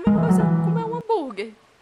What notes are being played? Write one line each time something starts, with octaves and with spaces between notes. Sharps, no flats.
G#3
E3
F#3
E3